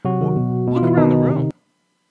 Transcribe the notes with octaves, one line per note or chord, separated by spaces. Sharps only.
C3 F#3 F#4
D#3
B2
B2
F4
E3 E4
B2 D#3 D#4
C3